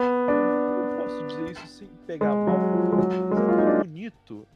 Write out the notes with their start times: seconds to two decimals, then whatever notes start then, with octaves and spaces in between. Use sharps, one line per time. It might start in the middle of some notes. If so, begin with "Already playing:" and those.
Already playing: B3
0.28 D4
2.21 G#3
2.47 F#3
2.73 F3
2.92 G#3
2.98 F#3
3.31 G#3
3.37 A#3
3.48 F4
3.58 D#4
3.67 D4